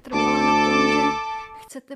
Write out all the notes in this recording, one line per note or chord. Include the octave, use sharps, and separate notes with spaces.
D2 A4 A5 D6